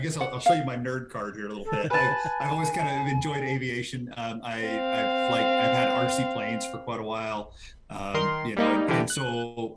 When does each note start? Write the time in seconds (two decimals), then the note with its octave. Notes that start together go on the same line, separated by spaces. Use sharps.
0.21 F#5
0.46 F5
1.65 A4
1.90 B4 G#5 A5
4.64 C4 F5
8.14 D#3 A#4 C6
8.57 G3 A#3 D#4
8.88 D3 E3 G3 E4 G4
9.10 F#6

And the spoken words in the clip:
guess I'll, I'll, show you my nerd card here a little bit. I, have always kind of enjoyed aviation. Um, I, have like I've had RC planes for quite a while, um, you know, and, and so